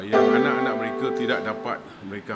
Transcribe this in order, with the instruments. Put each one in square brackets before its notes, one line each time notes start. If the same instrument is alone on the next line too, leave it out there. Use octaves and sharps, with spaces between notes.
[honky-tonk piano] A3 B3 G4 D6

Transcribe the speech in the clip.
yang anak-anak mereka tidak dapat mereka